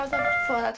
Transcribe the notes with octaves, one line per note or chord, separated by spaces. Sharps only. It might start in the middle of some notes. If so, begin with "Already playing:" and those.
F5
D5
F5